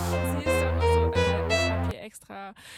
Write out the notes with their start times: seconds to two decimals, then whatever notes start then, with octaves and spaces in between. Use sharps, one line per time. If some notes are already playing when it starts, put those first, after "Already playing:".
Already playing: F2
0.12 C5
0.46 E2 C5
0.81 A#4
1.15 F2 B4
1.27 F2
1.38 E2
1.50 F2 E5